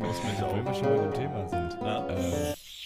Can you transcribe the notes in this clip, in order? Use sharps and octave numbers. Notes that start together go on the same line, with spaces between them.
F2
G2
F#4
G3
C#3
D#3
F#2
F4
B3
C#4
C4
D3